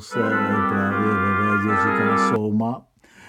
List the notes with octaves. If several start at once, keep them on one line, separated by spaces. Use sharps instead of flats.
A#2 G3 C4 A4 B4
C5
A4 B4
G4 A4
F#4 G#4
F4 G4
A#2 G3 C4 G4 A4
G#4 A#4
A#4
G4 A4
G4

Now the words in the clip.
se právě ve védě říká soma,